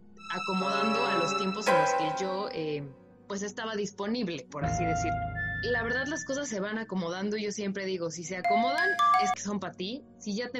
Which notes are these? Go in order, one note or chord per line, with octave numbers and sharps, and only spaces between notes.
E6
C#3 G3
C#4 B4 C5 G5
A1 E2 D#3 F5
A6
F5
G#6
D6
F#5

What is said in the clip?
acomodando a los tiempos en los que yo eh, pues estaba disponible, por así decirlo. La verdad las cosas se van acomodando. Y yo siempre digo, si se acomodan es que son para ti, si ya te